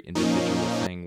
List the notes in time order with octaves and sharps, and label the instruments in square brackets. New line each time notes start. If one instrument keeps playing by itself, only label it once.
[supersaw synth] A#2 F3 A#3 C#4 D#4